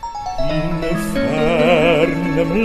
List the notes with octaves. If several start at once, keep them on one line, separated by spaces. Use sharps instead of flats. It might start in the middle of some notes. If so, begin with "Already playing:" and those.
A#5
G#5
F#5
E5
E3 D#4 D#5
E3
E4 E5
G#3
A#3 C#4 C#5
A#3 A#4
A#3 B3 B4
C#4
C#4
C#4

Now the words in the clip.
in 'n ferme